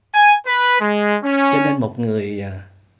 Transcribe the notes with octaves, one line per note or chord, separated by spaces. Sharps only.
G#5
B4
G#3
C#4